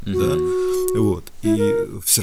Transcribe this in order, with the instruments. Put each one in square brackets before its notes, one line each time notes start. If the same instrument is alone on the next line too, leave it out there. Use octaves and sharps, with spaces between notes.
[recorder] F#4
E4
A#4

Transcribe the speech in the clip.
угу. да, вот. И все